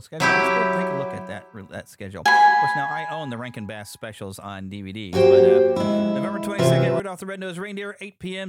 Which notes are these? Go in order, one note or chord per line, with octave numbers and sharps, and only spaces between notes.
F#3 E4 G4
G#5 B5
A#3 F#4 G4 C5 G5
G#3 E4
C3 E3 C4 F4 B4 E5